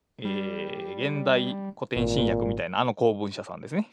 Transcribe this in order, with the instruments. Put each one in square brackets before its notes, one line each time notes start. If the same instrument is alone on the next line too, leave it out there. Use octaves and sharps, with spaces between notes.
[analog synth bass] G3
[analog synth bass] G#1 [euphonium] A#2